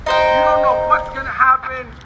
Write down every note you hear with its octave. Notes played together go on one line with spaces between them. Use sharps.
D#4 C5 G5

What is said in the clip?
You don't know what's gonna happen.